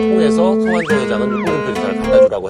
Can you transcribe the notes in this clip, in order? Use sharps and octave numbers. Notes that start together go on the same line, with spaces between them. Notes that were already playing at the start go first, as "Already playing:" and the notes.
Already playing: A3 B3
G#3 A#3
G#3 A#3
A3 B3
A#3 C4